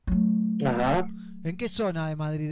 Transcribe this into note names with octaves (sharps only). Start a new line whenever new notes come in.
F#3 A3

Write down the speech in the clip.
Ajá. ¿En qué zona de Madrid?